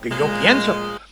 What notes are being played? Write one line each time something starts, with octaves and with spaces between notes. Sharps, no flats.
A#2 F3 G#3